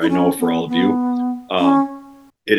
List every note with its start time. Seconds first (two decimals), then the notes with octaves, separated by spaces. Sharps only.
0.01 E4
0.10 C#4
0.39 B3
0.68 B3
1.58 C#4